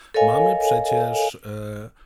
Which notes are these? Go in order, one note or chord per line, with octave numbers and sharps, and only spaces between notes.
A4 A#4 C#5 D#5 F5 G#5